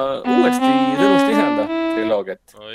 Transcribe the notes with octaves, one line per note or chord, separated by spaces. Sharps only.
B3
C4
C#4
D4
E4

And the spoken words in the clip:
uuesti Sõnumst isanda triloogiat,